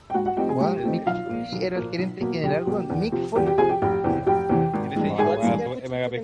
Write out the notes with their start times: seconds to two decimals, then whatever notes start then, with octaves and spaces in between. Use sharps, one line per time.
0.10 G5
0.14 G#2 F#4 F#5
0.26 F#4 F#5
0.37 F3 A3 C4 D#4 G4 G5
0.49 G#4 G#5
0.60 G#2 G4 G5
0.84 F3 A3 C4 D#4
1.06 B1 F4 F5
1.29 A#2 F3 A#3
1.52 B1
1.75 A#2 F3 A#3
1.99 B1
2.21 B2 F#3 A#3
2.43 B1 G4 G5
2.67 B2 F#3 A#3
2.90 E2
3.12 C3 F3
3.35 E2 G4 G5
3.46 G4 G5
3.58 C3 F3 G#4 G#5
3.69 G4 G5
3.82 F1 G4 G5
4.04 E2 C3 E3
4.27 F1 G4 G5
4.49 E2 C3 E3
4.74 G#1
4.96 G2 E3 G#3
5.18 G#1 G#4 G#5
5.42 G2 E3 G#3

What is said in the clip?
Bueno, Eh, Mick Foley era el gerente general, weón. Mick Foley. En ese No, y no, Igual